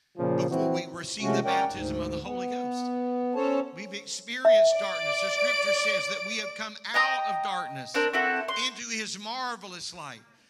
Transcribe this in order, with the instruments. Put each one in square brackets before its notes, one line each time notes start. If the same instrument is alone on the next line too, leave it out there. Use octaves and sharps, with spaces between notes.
[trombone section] A#2 C#3 F3
E3 C4 E4 F#4
[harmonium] C3 F3 G#3 A3 C#4 F#4
C#4 A#4 C#5 D5 F#5 G5
D2 G#2
B3
C#4 A4 C5 C#5 A5
[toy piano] E5
[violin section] D5 D7
[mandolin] D#5 G5 A#5 D#6
C4 D4 A#4 C5
C4 E4 F#4 A4
C6